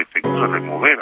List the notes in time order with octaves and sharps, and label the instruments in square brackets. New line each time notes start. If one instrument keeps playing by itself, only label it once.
[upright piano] C#3 F#3 C#4 G#4 B4